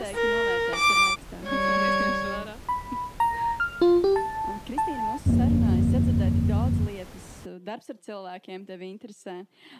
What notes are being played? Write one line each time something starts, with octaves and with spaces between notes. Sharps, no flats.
A#4
D6
G3 C#5 G#6
B5
A#5
F6
F4
G4
A5
A5
G1 F2 A2 A#3